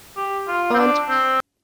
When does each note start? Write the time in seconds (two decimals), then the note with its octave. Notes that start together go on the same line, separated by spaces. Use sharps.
0.17 G4
0.47 F4
0.74 C4
0.78 D4
1.09 C4